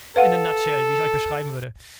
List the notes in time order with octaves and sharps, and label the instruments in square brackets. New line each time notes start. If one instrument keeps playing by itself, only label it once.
[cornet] A4 [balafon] B4 F5 F#5